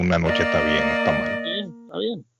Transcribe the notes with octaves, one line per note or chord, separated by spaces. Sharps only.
A#3 D5 D#5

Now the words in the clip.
una noche está bien, no está mal. Sí, está bien.